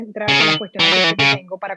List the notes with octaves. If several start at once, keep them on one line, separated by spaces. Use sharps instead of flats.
C#3
D#3
E3
F#3
E3
C#3